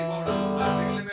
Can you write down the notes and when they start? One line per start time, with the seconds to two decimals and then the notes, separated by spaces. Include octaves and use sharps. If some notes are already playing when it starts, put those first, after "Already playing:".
Already playing: E3
0.26 E2 D3 G3
0.60 E2 D3 G3 G5
0.88 D5